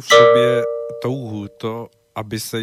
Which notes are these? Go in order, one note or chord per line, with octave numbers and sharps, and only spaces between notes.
A#4 D5 D6 E6 B6 F#7